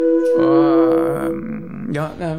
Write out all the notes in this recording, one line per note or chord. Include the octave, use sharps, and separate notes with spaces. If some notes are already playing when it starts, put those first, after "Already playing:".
Already playing: E4 B4